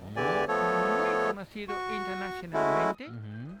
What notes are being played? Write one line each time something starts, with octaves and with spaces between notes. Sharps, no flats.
E2 D3 E3 G4 D5 G#5
F3 A3 B3 A4 C#5
F#4 C#6
G#3 A3 C#4 E4 F#4